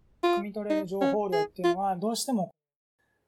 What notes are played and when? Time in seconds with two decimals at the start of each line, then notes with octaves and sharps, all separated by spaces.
0.24 F4
0.70 D#4
1.01 C#4
1.33 G#4
1.64 F4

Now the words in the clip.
汲み取れる情報量っていうのは、どうしても